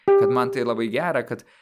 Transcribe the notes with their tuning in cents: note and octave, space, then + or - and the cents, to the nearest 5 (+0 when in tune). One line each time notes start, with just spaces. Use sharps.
G4 +15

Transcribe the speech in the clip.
kad man tai labai gera, kad,